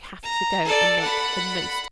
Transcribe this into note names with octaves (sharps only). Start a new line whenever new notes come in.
A#5
A4 D5
F#5 B5